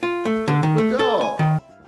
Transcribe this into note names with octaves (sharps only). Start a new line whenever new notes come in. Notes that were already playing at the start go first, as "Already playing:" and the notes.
F4
A3
D3
D#3
A3
A4
G#5
D#3